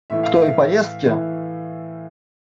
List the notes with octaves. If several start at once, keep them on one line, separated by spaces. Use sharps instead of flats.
A2 E3 A3 E5
F5
E5
A2 E3 A3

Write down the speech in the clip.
в той поездке